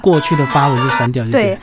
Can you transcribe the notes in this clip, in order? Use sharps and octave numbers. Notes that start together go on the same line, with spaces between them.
E4 B4
E5
A#3 E4 A4
A#5
C#5 D5 F6
B4 D5 G#5 A#5